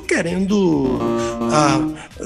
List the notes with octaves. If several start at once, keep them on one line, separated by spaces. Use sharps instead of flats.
A#1
A#2
A#2
D#3